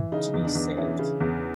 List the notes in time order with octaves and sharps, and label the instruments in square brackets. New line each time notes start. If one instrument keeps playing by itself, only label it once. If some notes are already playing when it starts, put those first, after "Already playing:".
Already playing: [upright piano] E3
[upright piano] C#3 [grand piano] D#4
[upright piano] E2
[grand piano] D4
[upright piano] E2
[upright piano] E3 [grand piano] C#4
[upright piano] C#3
E2